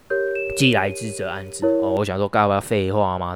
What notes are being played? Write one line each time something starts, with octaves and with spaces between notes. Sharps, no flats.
G4 A#4 C#5 G6
E7
D#7
E4 A#4 C#5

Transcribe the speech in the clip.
既来之则安之哦，我想说，干嘛废话嘛？